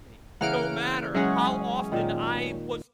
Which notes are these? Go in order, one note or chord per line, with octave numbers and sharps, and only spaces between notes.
C#3 E3 A#3 F#5 F6 D7
F#3 G#3 C#4 G#4 E5 F#5
A#2 D#3